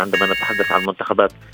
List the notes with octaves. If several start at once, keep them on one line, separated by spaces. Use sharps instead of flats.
G#6 A#6 C#7 F7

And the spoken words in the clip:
عندما نتحدث عن منتخبات